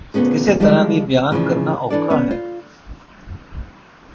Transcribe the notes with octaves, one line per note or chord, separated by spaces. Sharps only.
D2 A#2 B3 C#4 G#4
F3 G3 G#3 E4 A#4 D5
A2 C#3 E3 F3 D4
E3 D4 A4 D5
B3 C#4
F4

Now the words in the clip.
ਕਿਸੇ ਤਰ੍ਹਾਂ ਵੀ ਬਿਆਨ ਕਰਨਾ ਔਖਾ ਹੈ।